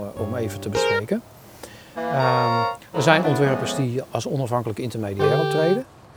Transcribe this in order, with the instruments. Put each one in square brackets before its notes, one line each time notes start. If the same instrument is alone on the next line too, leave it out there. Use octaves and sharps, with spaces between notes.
[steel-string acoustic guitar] G2 C#5
[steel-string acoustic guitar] G#4 C5 [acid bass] A#4
[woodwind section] E3 A#3
C4 A#4 C#5 F5 A5 A#5
F2 A2 F#3
F2 E3 F#3
F#3 A3 B3 D4 E4
A2 C#3 E3 F3 G#3 B3
[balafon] D3 A4 D6 [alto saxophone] G4